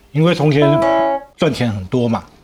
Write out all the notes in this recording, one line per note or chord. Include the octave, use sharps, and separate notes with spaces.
E4
C#4